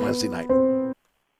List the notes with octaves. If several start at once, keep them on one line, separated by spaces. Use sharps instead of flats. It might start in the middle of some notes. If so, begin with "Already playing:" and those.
Already playing: B3
C4